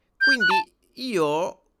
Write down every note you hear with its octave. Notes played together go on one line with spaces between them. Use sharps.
G6
F#6
A5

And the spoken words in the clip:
Quindi io